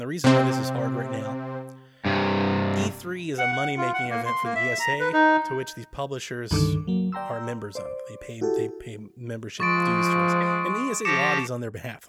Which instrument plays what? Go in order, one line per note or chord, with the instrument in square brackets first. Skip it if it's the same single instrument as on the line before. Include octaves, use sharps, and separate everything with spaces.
[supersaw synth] C3 C4
[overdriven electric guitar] G2 C3
[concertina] F#5
F#5
F4
F#5
A#3
C6
A#3
E5
A#5
B4
D#4
[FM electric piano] C#2 G2 D3 D#3 A4 D6
F#3 A#3
D5 G5 A#5 C6 E6
C5 D5
E4 F#4 G4 A4
[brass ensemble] F3 [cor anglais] G#3 [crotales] C#6 A6 D7
[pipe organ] F3 G4 A#6 [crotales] D6 C#7 E7